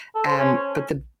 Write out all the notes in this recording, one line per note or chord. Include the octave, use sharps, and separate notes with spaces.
A4
C5
C#4